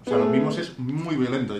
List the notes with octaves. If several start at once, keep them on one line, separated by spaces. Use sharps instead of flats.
A3 B3 G#4 B4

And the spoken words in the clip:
O sea, los mismos es muy violento.